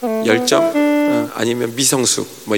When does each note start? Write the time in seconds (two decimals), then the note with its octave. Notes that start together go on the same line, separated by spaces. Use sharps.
0.03 B3
0.07 A3
0.30 B3
0.52 E4
0.75 D4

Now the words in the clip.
열정 어, 아니면 미성숙 뭐